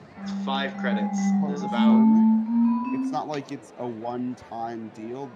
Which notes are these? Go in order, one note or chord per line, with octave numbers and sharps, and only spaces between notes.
G3
G3
G#3
G3
G3
F#3
G#3
A3
A3
A#3
B3
C4